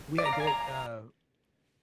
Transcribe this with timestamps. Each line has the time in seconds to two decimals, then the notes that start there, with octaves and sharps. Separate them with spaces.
0.18 D5
0.26 A#5
0.33 F5
0.40 G#5
0.47 A#5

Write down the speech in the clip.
we had good. uh